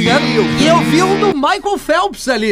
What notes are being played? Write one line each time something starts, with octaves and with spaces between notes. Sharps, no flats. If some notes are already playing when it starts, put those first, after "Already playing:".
D#3 A#3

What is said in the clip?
vi, engano. eu e eu vi. um do Michael Phelps ali.